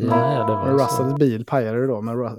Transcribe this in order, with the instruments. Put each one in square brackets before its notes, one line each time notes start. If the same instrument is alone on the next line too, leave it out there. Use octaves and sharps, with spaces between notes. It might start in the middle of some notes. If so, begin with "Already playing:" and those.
[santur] A#3 E4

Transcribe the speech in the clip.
Men, ja, ja, men Russells bil pajade då, men,